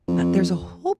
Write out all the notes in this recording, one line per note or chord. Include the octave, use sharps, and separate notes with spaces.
F2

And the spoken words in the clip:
Uh, there's a whole